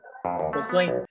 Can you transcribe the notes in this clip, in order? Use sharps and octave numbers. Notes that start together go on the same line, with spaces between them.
F2
D#2
A3
B3
B1